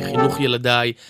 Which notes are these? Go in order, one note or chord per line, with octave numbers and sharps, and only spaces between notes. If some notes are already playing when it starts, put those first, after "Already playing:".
Already playing: C#3 F#3 A#3
G4 A4